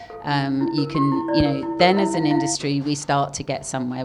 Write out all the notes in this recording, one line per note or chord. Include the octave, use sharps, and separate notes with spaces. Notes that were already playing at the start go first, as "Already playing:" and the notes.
Already playing: F5
A4
D4
D4
E4
A#4
G4
E4
E4 D5
A#4
E4
A#4
E4 E5
E4 F5
E4 F5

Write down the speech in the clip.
um, you can, you know, then as an industry we start to get somewhere.